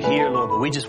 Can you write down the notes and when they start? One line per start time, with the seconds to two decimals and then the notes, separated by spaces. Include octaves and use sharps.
0.03 B4 G#5
0.18 A5
0.34 C#6
0.50 B5